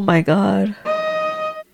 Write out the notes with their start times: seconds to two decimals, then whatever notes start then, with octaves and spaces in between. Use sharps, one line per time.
0.86 D#5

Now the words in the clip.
my god.